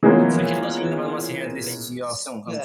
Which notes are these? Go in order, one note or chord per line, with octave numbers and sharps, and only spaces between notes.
E3 G#3 A#3 B3 C#4 F4